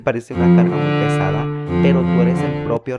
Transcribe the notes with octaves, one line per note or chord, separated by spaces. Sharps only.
F2 F3
D3
F2 F3
F2 F3
D3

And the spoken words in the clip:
parece una carga muy pesada, pero tú eres el propio